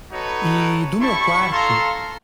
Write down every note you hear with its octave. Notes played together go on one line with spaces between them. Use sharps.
D#4 F#4 A4 B4 C#5
G3 E4 A5 C#6
A4 F5 A#5 C6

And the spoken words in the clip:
E do meu quarto,